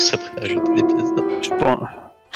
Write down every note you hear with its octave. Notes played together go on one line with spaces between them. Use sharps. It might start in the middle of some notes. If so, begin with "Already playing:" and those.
Already playing: F4
F4
E4
F4
F4
F#4
G4
F#4